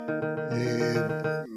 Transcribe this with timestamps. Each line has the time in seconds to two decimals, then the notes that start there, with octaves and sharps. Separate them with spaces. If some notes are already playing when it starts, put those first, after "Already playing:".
Already playing: A#3 D#4
0.08 D#3
0.22 D#3
0.37 D#3
0.51 A#3
0.65 D#3
0.80 D#3
0.95 D#3
1.09 D#3
1.24 D#3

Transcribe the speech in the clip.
אה,